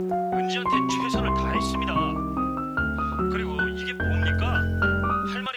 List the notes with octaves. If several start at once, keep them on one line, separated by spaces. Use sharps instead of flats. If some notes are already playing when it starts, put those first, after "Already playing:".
Already playing: F#3
F5
F#3 F#5
C6
C3 C#6
B5
C6
C2
C6
C6
C2 C#6
C6
D#3 C#6
D6
C4 D#6
E6
D2 F6
D#6
D#6
F#3 E6
F#3 F#6
F1 G6
G6
F#6
F1
F#6
G3 F6
D6
D#6
G3